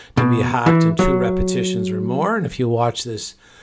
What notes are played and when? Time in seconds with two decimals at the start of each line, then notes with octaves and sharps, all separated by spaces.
0.17 B2
0.66 E3
0.99 F#3